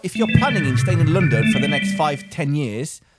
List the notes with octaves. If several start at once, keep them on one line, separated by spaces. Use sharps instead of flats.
A3
E3
G3
D3
A2
C3
A2
C3
C3
D3
D3
A3
G3
G3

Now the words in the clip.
if you're planning in staying in London for the next five ten years,